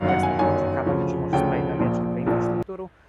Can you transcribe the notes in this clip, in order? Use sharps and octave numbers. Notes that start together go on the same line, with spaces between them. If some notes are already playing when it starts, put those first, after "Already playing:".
Already playing: G1 F#2 D#3 F#3 F5
F#5
G#5
G1 F#2 D#3 F#3 G#5
D2 C#3 F3
D2 C#3 F3 G5
A#1 A#2 F3
A#1 A#2 F3